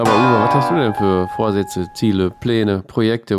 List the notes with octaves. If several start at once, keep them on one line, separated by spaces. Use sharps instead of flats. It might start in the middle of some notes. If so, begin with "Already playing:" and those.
B2 B3 D4 F4 G5
G#5
G5
G#5
G5
G5
G#5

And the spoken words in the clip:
Aber Uwe, was hast du denn für Vorsätze, Ziele, Pläne, Projekte?